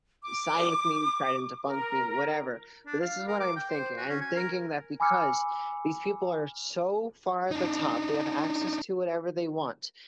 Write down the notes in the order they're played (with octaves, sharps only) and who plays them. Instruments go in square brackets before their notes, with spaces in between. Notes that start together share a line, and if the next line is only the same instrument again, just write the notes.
[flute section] D6
A#4
[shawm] D4
F5
A#4
D6
G5
C5
F#4
C#4
G#5
A#4
[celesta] G#5 B5 D6 E6 F6 C#7
[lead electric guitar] D4 D#4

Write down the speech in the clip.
side with me, try to debunk me, whatever. But this is what I'm thinking. I'm thinking that because these people are so far at the top, they have access to whatever they want.